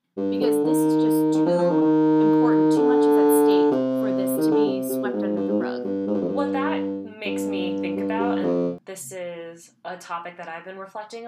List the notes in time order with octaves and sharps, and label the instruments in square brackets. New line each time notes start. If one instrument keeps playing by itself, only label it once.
[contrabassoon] G2
D3
D#3
D#3
F3
F3
D#3
D#3
D3
C3
D#3
D3
C3
C3
B2
G#2
G2
G#2
B2
G2
G#2
G2
F2
G2
G2
G2
G2
F2